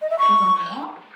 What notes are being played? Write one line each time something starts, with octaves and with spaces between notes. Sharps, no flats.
D#5
E5
C#6